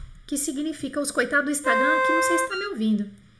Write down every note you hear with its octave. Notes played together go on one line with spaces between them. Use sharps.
C5
F6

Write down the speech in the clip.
que significa os coitados do Instagram, que não sei se está me ouvindo,